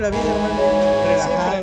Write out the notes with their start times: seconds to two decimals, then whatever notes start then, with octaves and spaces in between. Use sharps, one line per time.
0.12 G#2 D#3 E3 G#5 B5
0.57 F#3 C#5